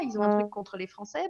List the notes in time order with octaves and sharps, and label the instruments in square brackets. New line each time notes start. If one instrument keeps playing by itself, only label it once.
[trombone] G#3